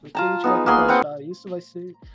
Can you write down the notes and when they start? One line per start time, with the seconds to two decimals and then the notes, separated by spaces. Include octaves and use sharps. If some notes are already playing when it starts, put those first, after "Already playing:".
0.15 F4 A5 A#5
0.44 B3 D#4 G#4
0.66 A#3 B3 G#4 C6
0.88 C4 B4 F#5